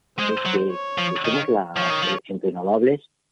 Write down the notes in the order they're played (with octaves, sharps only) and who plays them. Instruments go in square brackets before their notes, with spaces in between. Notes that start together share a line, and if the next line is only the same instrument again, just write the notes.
[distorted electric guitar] G#3 [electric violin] C5
[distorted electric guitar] F#3
[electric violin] C#5
[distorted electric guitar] F3
D#3
[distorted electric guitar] F3 [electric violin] C#5
[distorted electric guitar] D#3
F3